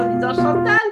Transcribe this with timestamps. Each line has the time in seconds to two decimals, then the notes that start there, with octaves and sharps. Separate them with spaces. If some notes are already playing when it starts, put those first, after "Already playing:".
Already playing: B2 G#3 F4
0.13 B2
0.38 B2 F4
0.55 F4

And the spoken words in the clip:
en disant Chantal,